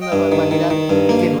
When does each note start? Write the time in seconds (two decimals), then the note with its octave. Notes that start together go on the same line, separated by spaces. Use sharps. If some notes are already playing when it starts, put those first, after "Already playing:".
Already playing: D#5 G5
0.12 G2
0.32 D#3
0.51 D#3
0.70 D#3
0.89 G2
1.09 A#3